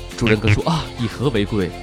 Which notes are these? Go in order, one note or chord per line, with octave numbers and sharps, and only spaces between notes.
A2
G#2